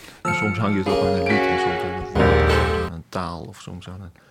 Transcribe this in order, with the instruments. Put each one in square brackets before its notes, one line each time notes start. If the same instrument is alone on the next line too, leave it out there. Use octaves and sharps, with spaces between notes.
[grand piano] F3 [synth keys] E6 F6 C#7
[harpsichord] C#3 A#3 [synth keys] G#4
[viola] C#4 F#4 [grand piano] B6 D7
[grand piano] A#1 G#2 [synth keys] D#2 [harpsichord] D#3 [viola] G4
[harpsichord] G#3 C4 D#4 [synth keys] A4